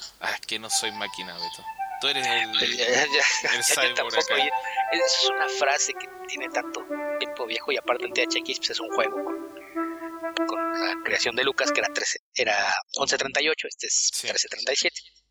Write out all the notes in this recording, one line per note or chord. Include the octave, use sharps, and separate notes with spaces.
G5
A5
G5
A5
B5
A5
A5
A5
G5
F#5
F#5
G5
B5
A5
G5
C5
A4
B4
C5
C5
G5
A5
A5
G5
E5
C5
G4
F#4
F#4
D4
E4
D4
E4
F#4
D4
E4
F#4
D4
E4
E4
G4
G4
D4
E4
E4
E4
E4
E4
E4
D4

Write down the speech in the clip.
Ah, es que no soy máquina, Beto. Tú eres el, el cyborg acá. es una frase que tiene tanto tiempo viejo y aparte el THX pues, es un juego con, con la creación de Lucas que era 13, era 1138, este es 1337.